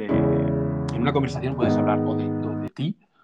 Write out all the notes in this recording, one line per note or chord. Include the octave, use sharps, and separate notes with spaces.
E2 C#3 G#3 E4
G#2 D#3 G#3 B3 D#4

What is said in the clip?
En una conversación puedes hablar o de, de ti,